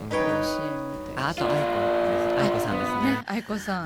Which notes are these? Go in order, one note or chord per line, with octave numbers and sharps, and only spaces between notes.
D#4 B4 C#5 G5
D4 F4
B3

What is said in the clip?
甲子園みたいああと愛子です。愛子さんですね。ね愛子さん。